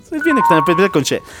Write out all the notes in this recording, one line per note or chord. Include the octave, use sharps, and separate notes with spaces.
F#6
C6
A#5
C#6